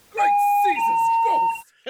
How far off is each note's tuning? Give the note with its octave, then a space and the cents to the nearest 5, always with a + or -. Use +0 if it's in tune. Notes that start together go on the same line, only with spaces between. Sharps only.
G#5 -30
A#5 -35